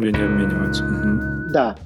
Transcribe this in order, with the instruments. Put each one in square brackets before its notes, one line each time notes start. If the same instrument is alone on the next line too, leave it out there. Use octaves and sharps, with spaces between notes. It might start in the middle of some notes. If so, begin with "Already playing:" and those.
[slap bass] C#2 A#2 [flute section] D#4 F4 F#6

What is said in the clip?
где не обмениваются. Угу. Да,